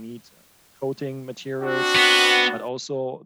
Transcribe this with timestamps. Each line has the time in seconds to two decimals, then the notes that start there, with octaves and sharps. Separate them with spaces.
1.61 C4 D4 F#4
1.95 B3